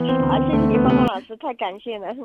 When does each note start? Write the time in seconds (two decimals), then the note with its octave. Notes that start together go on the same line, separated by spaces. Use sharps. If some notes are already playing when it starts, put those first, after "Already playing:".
Already playing: E3 B3
0.09 C4
0.20 D2
0.30 C4
0.53 D2 A3
0.74 B3
0.85 C3 B3